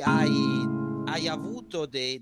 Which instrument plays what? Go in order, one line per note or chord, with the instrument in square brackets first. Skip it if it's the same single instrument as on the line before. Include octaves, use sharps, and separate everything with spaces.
[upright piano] A2 C#3 G#3 C6 F6 D#7